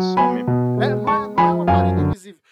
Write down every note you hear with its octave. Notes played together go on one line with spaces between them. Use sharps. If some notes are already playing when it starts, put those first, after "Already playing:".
Already playing: F#3
B3 G#5 B5
B2
G#3
G#3 A5 C#6
F3 G#5 B5
F#2 F5 G#5
D3